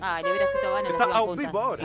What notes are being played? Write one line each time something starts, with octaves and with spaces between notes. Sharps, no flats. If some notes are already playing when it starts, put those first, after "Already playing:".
C#5
C5
B4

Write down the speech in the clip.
Ah, le hubiera escrito a Vane, Está a vivo ahora.